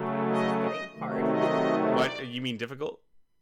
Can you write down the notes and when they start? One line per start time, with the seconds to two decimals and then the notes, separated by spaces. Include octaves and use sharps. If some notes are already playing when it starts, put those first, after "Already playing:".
Already playing: C#3 F#3 A3
0.27 D#5
0.61 D#5
0.94 C3 D#3 F#3 A3
1.28 D#5
1.95 D5